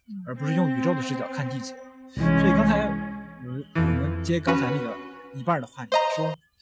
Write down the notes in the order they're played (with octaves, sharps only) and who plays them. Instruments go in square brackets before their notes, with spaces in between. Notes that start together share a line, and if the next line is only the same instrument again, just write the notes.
[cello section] C4
[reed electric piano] C2 E3 [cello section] G#3 C#4
[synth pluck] F2 E3
C#4 F#4 B4
C5 D#5 A#5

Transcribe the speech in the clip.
而不是用宇宙的视角看地球。所以刚才我我们接刚才那个一半的话题，说